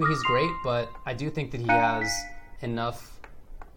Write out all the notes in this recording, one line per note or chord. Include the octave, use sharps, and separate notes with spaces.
D6 D#6 F6 A#6
C6 C7 F7
D4 F5 A#5 F#6 C#7 D#7
B6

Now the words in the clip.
that he's great, but I do think that he has enough